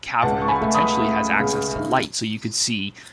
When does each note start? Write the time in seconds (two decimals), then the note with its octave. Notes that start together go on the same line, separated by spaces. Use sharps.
0.22 C#2 F#5 A5
0.42 C#6
0.48 G#5 B5
0.61 A3
0.74 B5 D#6
1.00 A3
1.40 C#3
1.79 D#3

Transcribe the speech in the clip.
cavern that potentially has access to light, so you could see